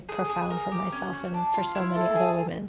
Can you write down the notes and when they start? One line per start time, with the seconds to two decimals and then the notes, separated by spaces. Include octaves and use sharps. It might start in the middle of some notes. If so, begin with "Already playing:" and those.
0.09 G#4
0.30 G#4
0.50 A#4
0.71 G4
0.92 C#4
1.13 F#4
1.34 D4
1.54 F4
1.75 E4
1.96 A4
2.16 G#4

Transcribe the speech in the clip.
profound for myself and for so many other women.